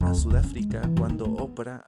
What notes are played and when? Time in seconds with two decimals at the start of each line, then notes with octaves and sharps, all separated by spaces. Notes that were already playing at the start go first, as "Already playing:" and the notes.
0.01 F2
0.17 D2
0.30 E1
0.44 C#4
0.57 G#3
0.70 A#1
0.83 E3
0.97 F#2
1.09 D#3
1.25 A3
1.38 B3